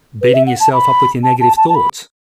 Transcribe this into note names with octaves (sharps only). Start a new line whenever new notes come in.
B4
E5
F#5
A5
B5
A5
A5
A5
A5
B5